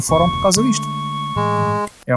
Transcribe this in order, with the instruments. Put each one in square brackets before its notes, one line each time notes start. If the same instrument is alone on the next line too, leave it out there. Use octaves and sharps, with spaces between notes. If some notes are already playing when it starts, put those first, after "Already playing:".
[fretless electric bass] F1 D2 B2 [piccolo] C#6
[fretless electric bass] D3 G#3 A3 [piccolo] C#6
[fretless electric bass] A2 E3 [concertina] G#3